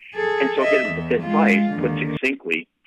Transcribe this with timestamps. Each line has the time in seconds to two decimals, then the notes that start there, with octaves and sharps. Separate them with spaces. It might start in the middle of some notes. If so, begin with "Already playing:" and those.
0.15 G#4 A4
0.60 D#5 E5
0.90 E2
1.22 G#3 F4
1.70 D#2 D3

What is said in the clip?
And so his advice, put succinctly,